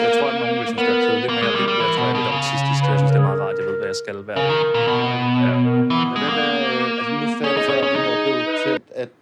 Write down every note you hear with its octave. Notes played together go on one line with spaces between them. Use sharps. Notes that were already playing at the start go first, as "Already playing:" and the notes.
Already playing: A#3 A#4
B3 A#4
A#3 A#4
G#3
G3
G3
E3
B2
B2
C#3
B4
A#4
G#4
A#4
C#3 A#4
D#3
A#2
B2
C#5
A#4
E3 B3
G#3
A#3
C#4 G#4
D#4
C#4
C#4
D#4 G#4
B4